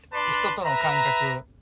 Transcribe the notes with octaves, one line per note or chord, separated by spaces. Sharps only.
D4 B4 D5 A5 C6
B4 E5 A#5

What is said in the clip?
人との間隔、